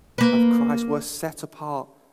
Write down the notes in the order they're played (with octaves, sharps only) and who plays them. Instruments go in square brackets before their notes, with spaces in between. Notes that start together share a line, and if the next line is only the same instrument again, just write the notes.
[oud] A#3 B4